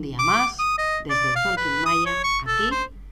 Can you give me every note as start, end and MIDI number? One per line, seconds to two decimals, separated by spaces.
0.19 0.47 86
0.59 0.74 87
0.78 0.98 75
1.10 1.31 74
1.36 1.52 77
1.57 1.83 71
1.86 2.03 87
2.06 2.23 73
2.24 2.39 85
2.47 2.68 69
2.71 2.83 72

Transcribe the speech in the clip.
día más desde el Zolkin Maya, aquí,